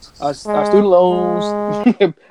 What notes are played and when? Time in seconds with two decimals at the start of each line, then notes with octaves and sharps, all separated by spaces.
0.47 G#3
1.10 G#3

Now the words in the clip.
our, our student loans, Do